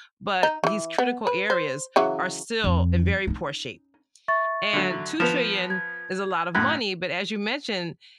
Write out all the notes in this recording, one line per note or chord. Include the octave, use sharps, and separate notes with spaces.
D#4
C#3 E3
B3
B4
C5
C#3 E3 F#3
F2
C#4 D#4
E5 C#6 A6
D3 F#3
F3 B3 E7 F7
G#6
F#2 A2 F#6 G#6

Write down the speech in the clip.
but these critical areas are still in very poor shape. And 2 trillion is a lot of money, but as you mentioned,